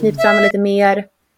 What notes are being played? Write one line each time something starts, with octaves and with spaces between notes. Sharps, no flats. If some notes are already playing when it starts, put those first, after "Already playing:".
E5